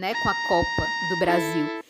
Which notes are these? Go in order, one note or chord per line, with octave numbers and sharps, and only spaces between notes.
A#5
E4 A4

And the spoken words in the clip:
né, com a Copa do Brasil.